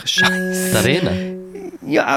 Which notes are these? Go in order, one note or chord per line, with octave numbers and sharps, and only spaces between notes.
F#3 G#6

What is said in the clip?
ein Scheiß. Die Arena. Ja,